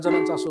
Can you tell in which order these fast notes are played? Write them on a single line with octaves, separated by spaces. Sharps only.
D#4 F#4 F#5 G#4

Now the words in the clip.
जणांचं असं